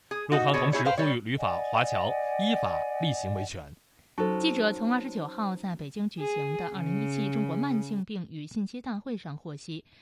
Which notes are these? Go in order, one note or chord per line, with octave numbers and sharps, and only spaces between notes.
G#4
D#4 F#4
B2 D3 G#4 C#5
D#4 E4 G#4 C#5
B4 C5 F5 G5
G3 C#5
D5 D#5 F#5 G#5
F#3 C#4 D#4 F#4 A4 C5 A5
G#4
C#3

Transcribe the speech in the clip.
陆康同时呼吁旅法华侨依法厉行维权。记者从二十九号在北京举行的二零一七中国慢性病与信息大会上获悉，